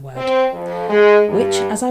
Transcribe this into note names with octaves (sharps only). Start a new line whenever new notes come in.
C4
F2
G#3
G2